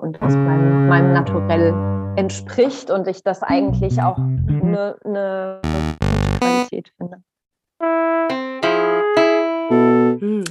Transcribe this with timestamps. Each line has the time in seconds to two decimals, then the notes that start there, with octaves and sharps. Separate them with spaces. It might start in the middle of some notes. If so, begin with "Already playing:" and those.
0.21 C#3
1.26 G2
3.50 C#4
3.68 B1
3.91 B2
4.17 C3
4.37 F1
4.49 D3
4.63 F3
5.63 D#2
6.01 G1
6.42 B3
7.81 E4
8.30 C4
8.63 F3 E4 G#4
9.17 E4
9.70 B2 A4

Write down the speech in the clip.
und das meinem, meinem Naturell entspricht und ich das eigentlich auch eine, eine gute Qualität finde. Hm,